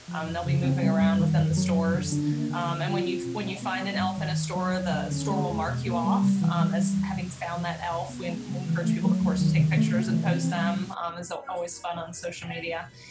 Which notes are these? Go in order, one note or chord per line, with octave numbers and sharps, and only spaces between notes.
F3
F2
C#3
C4
G3
F#2
D#3
F#2
F#3
F#2
D3
D4
A#3
D3
F3
F4
C4
B2
G#3
B3
G3
G2
D#3
D#2
F#3
D#2
D3
C#4
G#3
E2
B2
A#3
G3
C3
E3
G3
E3
E2
C3
E2
E3
E2
C3
B3
G#3
C#3
E3
A3
F#3
D#2
D#3
C3
A3
C3
E3
C4
G3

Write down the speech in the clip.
Um, they'll be moving around within the stores. Um, and when you when you find an elf in a store, the store will mark you off um, as having found that elf. We, encourage people, of course, to take pictures and post them. Um, it's always fun on social media.